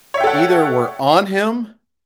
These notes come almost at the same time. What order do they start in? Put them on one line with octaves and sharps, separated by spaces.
C#5 E5 G5 A4 F#5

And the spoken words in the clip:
either were on him